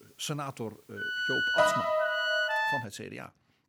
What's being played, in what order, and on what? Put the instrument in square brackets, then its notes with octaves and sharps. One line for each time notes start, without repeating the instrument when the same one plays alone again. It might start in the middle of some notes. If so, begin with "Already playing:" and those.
[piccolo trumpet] F#6
[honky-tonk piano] D#5 E5 B5
[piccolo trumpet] F#6
A5